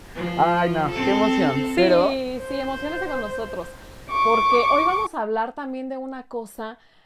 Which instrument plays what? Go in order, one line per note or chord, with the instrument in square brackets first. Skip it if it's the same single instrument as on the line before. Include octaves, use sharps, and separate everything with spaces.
[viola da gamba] F3
C4 A4
[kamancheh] C5
C#6 D6